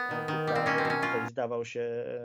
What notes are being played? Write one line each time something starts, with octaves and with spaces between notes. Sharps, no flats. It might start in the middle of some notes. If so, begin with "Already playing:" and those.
Already playing: B3
D#3
D#3
G3
C4
A#3 C#4
C4
B2 C#4
F#3 F4